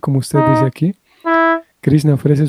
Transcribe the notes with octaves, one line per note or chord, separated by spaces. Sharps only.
D#4
E4